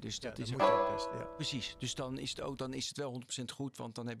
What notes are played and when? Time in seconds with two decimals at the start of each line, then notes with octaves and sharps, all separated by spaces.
0.60 D4 E4 G#4 B4 C#5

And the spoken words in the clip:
Dus Ja, dat is moet je ook testen, ja. Precies, dus dan is het ook dan is het wel 100% goed, want dan heb